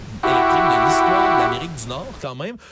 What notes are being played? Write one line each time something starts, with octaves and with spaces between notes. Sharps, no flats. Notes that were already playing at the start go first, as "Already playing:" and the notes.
E4 F#4 G4